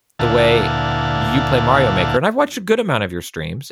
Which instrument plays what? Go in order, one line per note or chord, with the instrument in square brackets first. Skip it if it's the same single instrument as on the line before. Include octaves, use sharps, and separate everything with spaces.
[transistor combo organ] D2 A#2 E4 F5 F#5 A5